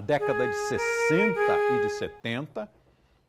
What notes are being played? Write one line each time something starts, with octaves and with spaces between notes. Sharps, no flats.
G#4
A#4
G#4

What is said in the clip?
década de 60 e de 70,